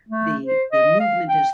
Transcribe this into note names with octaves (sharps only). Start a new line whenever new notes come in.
A3
C5
D#5
F5
G5